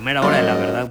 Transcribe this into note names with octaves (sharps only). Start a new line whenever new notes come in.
F#2 F#3 G3 A#3 F4 D5 D#5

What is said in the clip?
mera hora de la verdad,